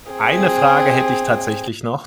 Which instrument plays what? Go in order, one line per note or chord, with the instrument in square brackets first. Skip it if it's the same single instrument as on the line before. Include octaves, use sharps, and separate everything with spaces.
[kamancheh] C4 G#4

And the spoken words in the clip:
Eine Frage hätte ich tatsächlich noch.